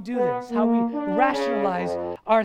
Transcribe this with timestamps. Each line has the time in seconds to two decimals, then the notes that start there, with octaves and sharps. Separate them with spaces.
0.14 B3
0.50 A#3
0.93 D4
1.31 C#3
1.75 F2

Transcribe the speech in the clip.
do this? How we rationalize our